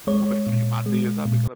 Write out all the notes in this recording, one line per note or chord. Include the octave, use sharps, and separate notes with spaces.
G#3 C#5
A#2
G#3
A#2